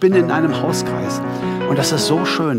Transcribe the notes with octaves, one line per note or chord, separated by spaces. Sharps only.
B2
C#4
B2
F#3
B2
C#4
B2
F#3
B4
E4
G#3
C#4